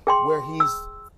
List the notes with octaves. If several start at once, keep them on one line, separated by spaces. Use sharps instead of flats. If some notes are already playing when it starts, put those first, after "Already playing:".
G#4 G5 C6
E6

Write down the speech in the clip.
where he's